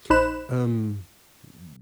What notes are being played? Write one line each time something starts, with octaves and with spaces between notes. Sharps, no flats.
A#1 D#4 C5 B5 F#6 E7